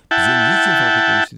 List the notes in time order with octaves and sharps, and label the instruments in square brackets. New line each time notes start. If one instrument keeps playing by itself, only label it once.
[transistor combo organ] E4 F#5 G5 A5